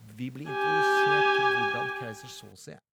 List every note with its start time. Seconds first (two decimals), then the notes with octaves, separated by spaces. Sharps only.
0.50 G4 G#5